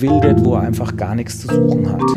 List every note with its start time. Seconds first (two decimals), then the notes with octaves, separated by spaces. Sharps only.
0.07 F2 A2 G4 F5
0.22 E3 G#3 A3 E4 F4
1.49 C3 E3 A#3 D4 A#4 B4
1.99 C4 G4 A#5 C#6 D6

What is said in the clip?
wildert, wo er einfach gar nichts zu suchen hat.